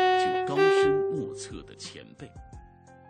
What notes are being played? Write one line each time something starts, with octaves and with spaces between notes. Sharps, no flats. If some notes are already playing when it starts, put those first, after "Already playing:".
Already playing: F#4
G4